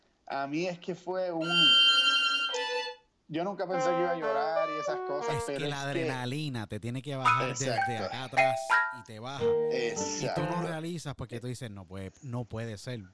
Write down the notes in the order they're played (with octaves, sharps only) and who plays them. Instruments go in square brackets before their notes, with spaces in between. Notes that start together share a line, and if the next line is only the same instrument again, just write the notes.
[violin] F6 G6
B4 A5
[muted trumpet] C4
A3
D5
F#4
A#3
[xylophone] B5 D#6 E6 F#6 C#7 D#7
G5 G6
E5 G5 C7 D#7
A5 B5 F6 G6 G#6 A#6
[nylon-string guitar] D#3 A#3
[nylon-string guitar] G3 D4 [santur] A4
[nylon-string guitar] E3 [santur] F3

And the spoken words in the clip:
A mí es que fue un... Yo nunca pensé que iba a llorar y esas cosas. Es que la adrenalina te tiene que bajar desde acá atrás y te baja. Y tú no realizas porque tú dices, no puede, no puede ser.